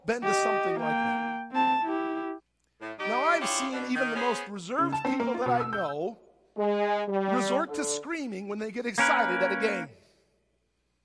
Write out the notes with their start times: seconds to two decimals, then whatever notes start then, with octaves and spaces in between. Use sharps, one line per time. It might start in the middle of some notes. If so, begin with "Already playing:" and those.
0.23 G4 D#5
0.80 A#3 G5
1.52 C4 A5
1.82 E4 G4
2.81 A2
2.99 G3 D#4 G4
3.41 D4 E4 F4 G4 G#4 C#5
3.72 B2 D4
3.96 D#3
4.16 B3 C#4 G#4 C5
4.78 C#3
4.93 A5
5.05 C4
5.20 A#3
5.34 F4
5.46 B2
5.60 E6
5.73 G6
6.57 G#3
7.08 G3
7.67 D3
8.98 A#3 C#4 A#4 B4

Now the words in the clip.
been to something like that. Now, I've seen even the most reserved people that I know resort to screaming when they get excited at a game.